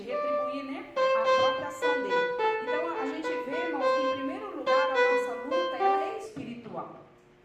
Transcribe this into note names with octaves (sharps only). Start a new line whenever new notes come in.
D5
C5
C5
B4
B4
A4
B4
A4
B4
B4
C5
C5
B4
C5
G4